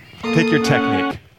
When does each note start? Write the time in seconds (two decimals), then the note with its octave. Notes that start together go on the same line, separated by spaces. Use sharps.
0.24 A#3 A4 F5 A#5 D#6
0.63 C#4 F#5